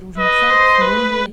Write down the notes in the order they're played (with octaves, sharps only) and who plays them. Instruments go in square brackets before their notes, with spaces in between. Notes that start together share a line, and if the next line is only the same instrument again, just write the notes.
[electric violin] B4 [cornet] D#5
[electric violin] C5
B4